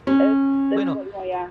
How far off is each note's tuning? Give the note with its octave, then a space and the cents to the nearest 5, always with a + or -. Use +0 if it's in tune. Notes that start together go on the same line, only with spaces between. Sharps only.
C#4 -20